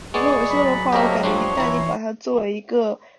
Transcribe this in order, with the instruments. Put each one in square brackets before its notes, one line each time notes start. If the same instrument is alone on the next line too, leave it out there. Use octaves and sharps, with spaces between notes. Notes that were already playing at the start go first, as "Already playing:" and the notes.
[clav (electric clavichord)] G#3 B3 [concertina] G#4 D5 C#6
[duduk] F#3 [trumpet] B5
[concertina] A3 C#5 D#5 [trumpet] A#3 [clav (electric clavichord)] C4 G4
[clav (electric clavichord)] F3 G3 D4 [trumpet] C#5 [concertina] C6
[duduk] E3 [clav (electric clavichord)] E4 A#5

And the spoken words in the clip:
脱口秀的话，我感觉一旦你把它作为一个